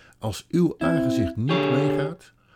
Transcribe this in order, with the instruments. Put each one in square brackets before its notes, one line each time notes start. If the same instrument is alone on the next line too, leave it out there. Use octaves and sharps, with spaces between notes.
[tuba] C4 [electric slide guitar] E4
[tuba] D3 [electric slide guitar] G4 G#4 C#5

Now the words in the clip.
Als uw aangezicht niet meegaat,